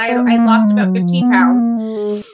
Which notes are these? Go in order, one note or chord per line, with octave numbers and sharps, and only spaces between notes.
B3
A#3
A#3
A3
G#3
F#3
F3
B3
B3
A#3
A3
G#3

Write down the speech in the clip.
I I lost about 15 pounds.